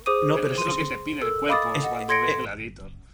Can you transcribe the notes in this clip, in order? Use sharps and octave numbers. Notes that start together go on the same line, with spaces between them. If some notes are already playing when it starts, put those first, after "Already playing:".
G#4 C5 D6 D#6 D#7
C6 D#7
A4 A#4 E6
D#5 F5 B5 D6 D#6 A6
D#5 F#5
A4 C6 G#6 A#6 C#7 D7